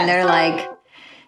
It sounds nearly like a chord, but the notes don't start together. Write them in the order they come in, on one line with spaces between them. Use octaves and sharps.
F#4 G5 C5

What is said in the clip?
and they're like